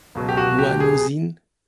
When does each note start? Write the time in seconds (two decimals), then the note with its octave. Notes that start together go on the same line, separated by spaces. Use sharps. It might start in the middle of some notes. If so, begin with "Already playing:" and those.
0.15 C#2 B2 F#3
0.29 G4
0.37 F#4
0.59 G4
0.80 G#4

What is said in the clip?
Guanosin